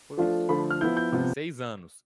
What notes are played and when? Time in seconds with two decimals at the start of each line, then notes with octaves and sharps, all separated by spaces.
0.17 F3 A3 D4 F4
0.49 D3 F3 A3 B5
0.70 F6
0.81 F3 B3 E4 G6
0.97 G6
1.12 C3 F3 B3 F4